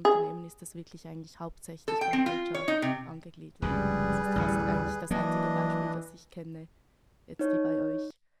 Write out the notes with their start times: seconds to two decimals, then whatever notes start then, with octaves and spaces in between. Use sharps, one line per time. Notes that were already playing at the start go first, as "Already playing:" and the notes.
0.05 G#4
1.88 A4
2.01 G5
2.13 C4
2.26 F4
2.54 C#5
2.68 D#4
2.82 C3
3.62 F1 C#2 F#2 G3 G#4 B4
4.36 A1 D2 D3
5.11 E3 F#3 A#3 D4 D#5
7.39 D#4 C#5